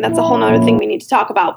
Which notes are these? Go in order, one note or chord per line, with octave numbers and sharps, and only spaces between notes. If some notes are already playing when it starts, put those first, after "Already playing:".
Already playing: A#2 F3 A#3
E4
C#4
A#2 F3 A#3
C#4
A#3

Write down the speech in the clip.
That's a whole other thing we need to talk about.